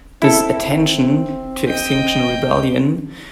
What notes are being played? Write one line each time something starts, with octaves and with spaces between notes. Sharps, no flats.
C4 E4 A4
D#5 G5